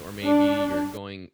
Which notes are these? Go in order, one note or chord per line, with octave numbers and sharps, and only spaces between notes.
D4